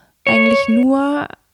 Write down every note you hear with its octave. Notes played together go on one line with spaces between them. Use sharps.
C#5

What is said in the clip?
eigentlich nur